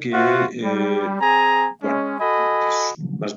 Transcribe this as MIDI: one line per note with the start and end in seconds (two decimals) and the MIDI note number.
0.13 0.45 65
0.13 0.45 66
0.13 0.45 72
0.13 0.45 76
0.13 0.45 78
0.63 1.17 55
1.20 1.70 60
1.20 1.70 68
1.20 1.70 80
1.20 1.70 82
1.83 2.15 56
1.83 2.15 61
2.20 2.93 66
2.20 2.93 69
2.20 2.93 75
2.20 2.93 80
2.20 2.93 83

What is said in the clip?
que, eh, bueno, más